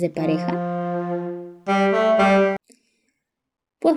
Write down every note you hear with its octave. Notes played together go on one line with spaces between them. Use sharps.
F3
G3
A3
G3